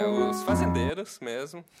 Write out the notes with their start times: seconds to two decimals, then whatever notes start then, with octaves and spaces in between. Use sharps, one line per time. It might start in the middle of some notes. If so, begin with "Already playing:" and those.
Already playing: G#3
0.17 F#4
0.48 F2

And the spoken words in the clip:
é, os fazendeiros mesmo